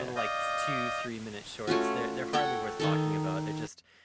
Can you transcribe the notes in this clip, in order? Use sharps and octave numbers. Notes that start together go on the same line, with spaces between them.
D5 D#5 F5 D#6 G6
A3 C#4 F4 F#4
A4 C#5 F#5 G5
D#3 D#4 A4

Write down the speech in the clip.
little like two, three minute shorts. They're they're hardly worth talking about. They're just